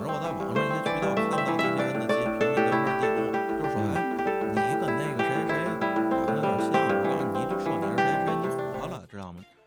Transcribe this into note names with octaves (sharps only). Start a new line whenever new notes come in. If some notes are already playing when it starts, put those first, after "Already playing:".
Already playing: G2 A3
C4
E3
G2
A3 C5
C4
E3 D5
G2
A3 E5
C4
E5
E3
G2 E5
D4 D5
A2
A3 D5
A2
D4 A4
A2 G4
A3 E4
A2 G4
D4 A4
A2
G3 G4
A2
D4 G4
A2
G3 G4
A2
G4
G3 A4
A2
E3 G4
A2
G3 E4
A2
E3 G4
A2
C4 E4
A2
G3 E4
A2
C4
A2
G3
A2
C4 G4
G2
E3
G2
C4
G2
E3
G2
D4 G4
C3
A3
C3
D4
C3